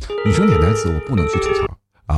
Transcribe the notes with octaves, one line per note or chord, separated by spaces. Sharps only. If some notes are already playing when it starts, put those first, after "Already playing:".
G#4
A#4
A4
A#4
A4
G#4
A4
G4
G#4
G4